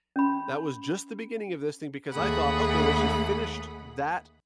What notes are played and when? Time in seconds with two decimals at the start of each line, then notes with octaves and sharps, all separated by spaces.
0.16 C#4 B5
2.11 D#2 A3 G#4 F#5 B5